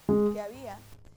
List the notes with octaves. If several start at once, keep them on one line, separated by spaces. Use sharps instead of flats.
G#3